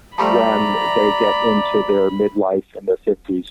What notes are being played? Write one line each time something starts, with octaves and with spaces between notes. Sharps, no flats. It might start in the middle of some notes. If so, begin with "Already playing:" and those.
F3 G3 A3 D5 A#5 B5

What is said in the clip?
when they get into their midlife and their 50s.